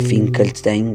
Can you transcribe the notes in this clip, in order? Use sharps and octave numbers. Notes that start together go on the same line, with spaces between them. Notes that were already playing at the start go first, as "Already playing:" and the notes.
Already playing: B2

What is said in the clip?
Finkelstein,